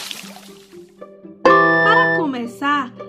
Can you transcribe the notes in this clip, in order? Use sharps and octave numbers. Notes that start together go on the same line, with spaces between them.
E3 E4 G4 C5 D6 A6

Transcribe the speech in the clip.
Para começar,